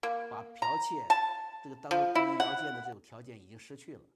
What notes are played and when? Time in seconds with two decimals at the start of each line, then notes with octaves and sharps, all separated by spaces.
0.03 A#3
0.62 A#5
1.10 A5
1.91 F3
2.15 E4
2.40 F#5